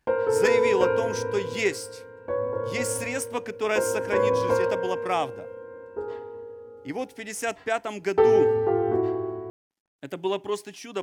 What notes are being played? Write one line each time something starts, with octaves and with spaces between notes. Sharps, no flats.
A#4 C5
A4
A#4
A4 B4
A#4 C5
B4 C#5
A#4 C5
A#4 C5
A#4 C5
B4 C#5
A#4 C5
G#4 A#4
G4 A4
F4 G4
E4 F#4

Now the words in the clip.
заявил о том, что есть. Есть средство, которое сохранит жизнь. Это была правда. И вот в 1955 году это было просто чудо.